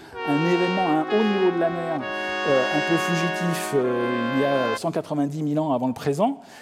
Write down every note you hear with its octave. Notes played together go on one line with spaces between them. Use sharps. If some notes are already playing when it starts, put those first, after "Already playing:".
C4 F#4 A#4
G#4
G#3 D#4 F#4 C#5
G#3 C#4 F4 C5